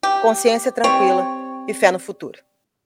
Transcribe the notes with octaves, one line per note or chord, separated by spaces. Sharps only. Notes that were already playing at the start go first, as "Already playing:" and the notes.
G4
G3 C4 C#5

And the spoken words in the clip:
consciência tranquila e fé no futuro.